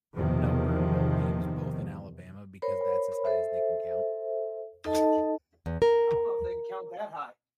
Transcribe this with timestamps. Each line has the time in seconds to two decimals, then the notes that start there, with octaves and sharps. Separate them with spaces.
0.16 E2 C3 D#3 F3
2.62 A#4 C5 C#5 B5
3.25 A4 C5 E5
4.85 D#4 A4 D#5 A5
5.66 E2
5.82 A#4